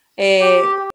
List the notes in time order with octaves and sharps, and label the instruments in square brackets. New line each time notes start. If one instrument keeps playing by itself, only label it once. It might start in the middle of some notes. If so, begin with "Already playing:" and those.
[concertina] G4